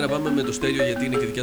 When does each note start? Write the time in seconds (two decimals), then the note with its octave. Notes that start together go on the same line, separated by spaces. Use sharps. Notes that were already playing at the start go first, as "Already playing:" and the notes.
Already playing: G#3
0.09 C#5
0.26 B3
0.44 G#4
0.61 E4
0.79 C#5
0.96 B3
1.14 G#4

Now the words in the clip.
να πάμε με το στέλιο γιατί είναι και δικιά